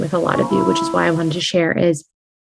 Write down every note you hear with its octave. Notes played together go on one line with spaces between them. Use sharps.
F3
C#4
A#3
E4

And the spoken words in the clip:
with a lot of you, which is why I wanted to share, is